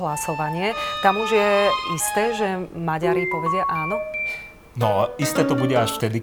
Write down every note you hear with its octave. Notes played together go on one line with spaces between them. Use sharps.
A5
D5 D#6
A4
C6
D#5 G#5
F#4
C7
B5
C#6
D7
D#5
D7
B3
D#4
C#4
D5
A3